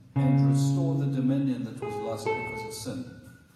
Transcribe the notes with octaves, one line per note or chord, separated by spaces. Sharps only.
C#3
G#4
A4